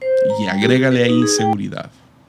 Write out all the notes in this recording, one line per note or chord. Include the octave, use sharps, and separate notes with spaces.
C5
A#5
G3
G4
B4
D#4
G#4
G5